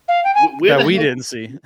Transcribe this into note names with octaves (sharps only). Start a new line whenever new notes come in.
F5
G5
G#5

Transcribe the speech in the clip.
Where that we hell- didn't see?